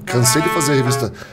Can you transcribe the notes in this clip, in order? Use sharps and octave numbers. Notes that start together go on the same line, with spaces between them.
F#3
A3
A3
C#3